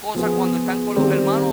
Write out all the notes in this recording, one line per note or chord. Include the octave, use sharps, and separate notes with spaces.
F3 B3 F4 G#4
D#3 G3 C4